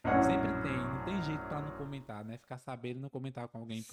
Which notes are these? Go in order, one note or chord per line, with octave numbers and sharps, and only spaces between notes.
A#1 F#2 A2 C#4 C#5 F#5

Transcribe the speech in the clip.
Sempre tem, não tem jeito pra não comentar, né? Ficar sabendo e não comentar com alguém Sim.